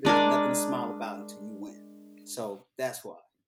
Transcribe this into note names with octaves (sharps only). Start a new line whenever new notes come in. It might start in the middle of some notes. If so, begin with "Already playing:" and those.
G#3 D4 A#4 G#5